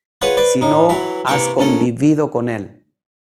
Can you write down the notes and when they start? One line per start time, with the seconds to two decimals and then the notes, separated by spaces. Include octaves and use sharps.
0.22 F4 G#4 B4 C#5 F#5
0.37 B4 C5 D5
0.61 A2 D#4
0.89 E3 F#3 E5
1.27 C3 E3 A#3 G5 C#6 D6
1.58 A#1 C#4 A4 A#4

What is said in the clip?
si no has convivido con Él